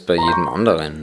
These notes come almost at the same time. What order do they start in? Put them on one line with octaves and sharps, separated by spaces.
A#5 C6 G6 C#6